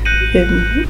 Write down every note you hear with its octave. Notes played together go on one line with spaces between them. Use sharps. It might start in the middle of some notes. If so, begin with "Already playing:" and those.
F#6 G6 A#6 C#7 D#7 F#7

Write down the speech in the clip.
Øhm,